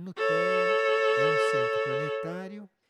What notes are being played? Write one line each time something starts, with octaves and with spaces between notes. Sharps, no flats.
A4 C#5